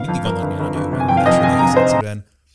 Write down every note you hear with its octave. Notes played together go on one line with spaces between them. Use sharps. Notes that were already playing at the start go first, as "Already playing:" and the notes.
Already playing: G1 F5
F2
F2 A#4
G1
G1
G1
C3
G#5
F2 G5
F5
F2 D#5
C3 G#5
F2 A#5
C5